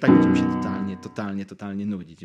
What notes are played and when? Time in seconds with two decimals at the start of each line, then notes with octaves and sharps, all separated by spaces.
0.08 F#2 B2 D#3